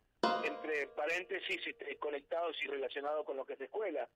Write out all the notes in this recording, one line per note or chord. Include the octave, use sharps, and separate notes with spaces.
A#3 B4 C5 D#5 F5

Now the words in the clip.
entre paréntesis este, conectados y relacionados con lo que es escuela.